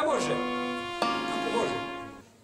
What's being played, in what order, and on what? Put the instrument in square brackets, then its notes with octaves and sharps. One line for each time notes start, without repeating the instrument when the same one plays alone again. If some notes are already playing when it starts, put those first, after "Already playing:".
[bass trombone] B3 [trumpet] F4 [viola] F5 C#6
[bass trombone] G#1 [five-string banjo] A#3 [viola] C#4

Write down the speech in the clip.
može. Kako može?